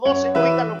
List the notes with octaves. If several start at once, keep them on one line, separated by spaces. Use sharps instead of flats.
F#2 C#5 F#5
E3 B4 E5